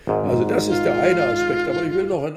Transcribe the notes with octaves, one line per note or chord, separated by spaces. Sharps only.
G#1 G#2
F4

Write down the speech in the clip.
Mhm. Also das ist der eine Aspekt. Aber ich will noch einen